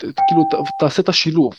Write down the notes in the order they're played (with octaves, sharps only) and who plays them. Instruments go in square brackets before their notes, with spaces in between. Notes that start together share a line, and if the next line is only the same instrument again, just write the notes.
[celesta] G5